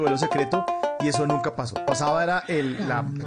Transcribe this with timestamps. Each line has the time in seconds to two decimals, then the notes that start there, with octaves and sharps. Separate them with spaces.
0.07 G4
0.22 A4
0.31 F4
0.38 G4
0.53 F4
0.68 F4
0.83 D4
1.00 E4
1.14 F4
1.30 F4
1.76 F3
1.88 D4
1.91 E4
2.07 D4